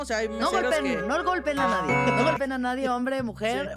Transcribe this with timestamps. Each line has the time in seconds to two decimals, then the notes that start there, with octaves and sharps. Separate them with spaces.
0.20 G#4 C#5
1.57 F#3 C#5
1.89 C#3 B3 B4 C#5 F5 E6 C#7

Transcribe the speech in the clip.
O sea, hay no que... no golpeen a nadie. No golpeen a nadie, hombre, mujer Sí.